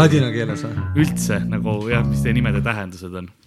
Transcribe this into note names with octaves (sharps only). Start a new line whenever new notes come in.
D3
D3
F#2
A#1
C#2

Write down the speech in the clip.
Ladina keeles või? üldse nagu jah, mis teie nimede tähendused on?